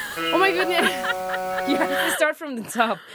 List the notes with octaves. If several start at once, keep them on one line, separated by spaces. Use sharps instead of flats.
E3
E3
F#3